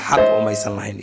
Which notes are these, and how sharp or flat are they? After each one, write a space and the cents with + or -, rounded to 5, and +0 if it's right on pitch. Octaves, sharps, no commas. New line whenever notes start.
C5 +0 D#5 +45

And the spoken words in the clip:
xaq umaysan lahayn